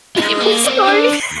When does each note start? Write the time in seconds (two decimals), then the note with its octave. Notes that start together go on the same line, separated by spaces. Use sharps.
0.16 G#3
0.40 A#3
0.64 C4
0.87 D4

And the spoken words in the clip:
It was so.